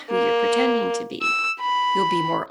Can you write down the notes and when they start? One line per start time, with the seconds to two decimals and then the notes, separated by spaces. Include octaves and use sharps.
0.10 A#3
1.22 E6
1.60 B5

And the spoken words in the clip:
who you're pretending to be. You'll be more